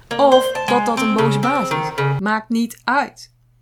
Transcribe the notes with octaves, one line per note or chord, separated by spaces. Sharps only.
A#3
C5
A5
G#3
C4
C#3
C4
D#3
C#3